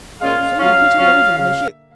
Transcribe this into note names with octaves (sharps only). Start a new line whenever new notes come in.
A#2 G#3 C#4 F4 F5
F#3 C#4 F4 F5
F#3 C#4 F4
C#3 F5